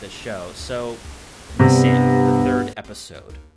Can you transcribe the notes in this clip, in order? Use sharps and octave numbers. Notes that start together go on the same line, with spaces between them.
G2 C3 B3